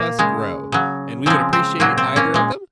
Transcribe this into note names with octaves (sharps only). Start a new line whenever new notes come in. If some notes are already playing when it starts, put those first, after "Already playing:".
Already playing: A#2 A#3
C#3 G#3
C#3 F#3
C#3 F3 G#3 C4
C4
A#2 F#3 A#3
C4
A#3 C#4
A#2 G#3